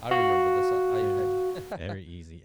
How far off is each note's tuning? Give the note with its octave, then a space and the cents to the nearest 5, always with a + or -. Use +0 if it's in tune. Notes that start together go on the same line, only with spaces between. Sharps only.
F#4 +0 F5 +0